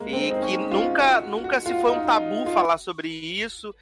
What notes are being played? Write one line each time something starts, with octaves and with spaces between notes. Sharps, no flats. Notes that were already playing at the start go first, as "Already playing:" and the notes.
Already playing: G#3 A#3
C4
D#4
C#4
F4
F#4
F#4
F4
D#4
F4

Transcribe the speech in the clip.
E que nunca, nunca se foi um tabu falar sobre isso.